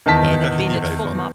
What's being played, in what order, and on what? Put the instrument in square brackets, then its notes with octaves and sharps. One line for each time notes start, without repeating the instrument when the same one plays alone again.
[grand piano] E2 D#3 A5 B6